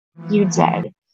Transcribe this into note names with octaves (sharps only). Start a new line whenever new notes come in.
E3 F3 A3 B3